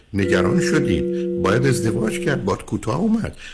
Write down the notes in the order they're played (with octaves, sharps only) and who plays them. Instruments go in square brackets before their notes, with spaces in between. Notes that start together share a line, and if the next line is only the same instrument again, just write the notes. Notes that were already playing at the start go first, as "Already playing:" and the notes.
[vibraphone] F#3 F4 B4